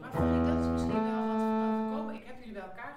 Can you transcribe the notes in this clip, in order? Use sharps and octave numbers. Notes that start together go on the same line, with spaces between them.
E2
A3